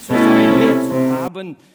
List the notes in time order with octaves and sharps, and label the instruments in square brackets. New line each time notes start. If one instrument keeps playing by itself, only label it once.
[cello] B2 [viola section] A3 C#4 E4 A4
[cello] C3
C3